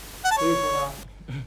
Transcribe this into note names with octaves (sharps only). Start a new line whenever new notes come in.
F#5
A5
C#5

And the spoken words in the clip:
所以说呢，